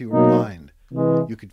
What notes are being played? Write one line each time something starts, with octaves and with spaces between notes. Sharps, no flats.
B2 F#3 A#3 D#4
C3 E3 G#3